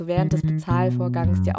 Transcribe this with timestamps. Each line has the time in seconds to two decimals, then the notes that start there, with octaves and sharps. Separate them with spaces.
0.17 D#3
0.31 D#3
0.43 D#3
0.70 B2
1.24 F#2